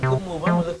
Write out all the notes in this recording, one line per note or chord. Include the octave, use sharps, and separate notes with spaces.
C3
F3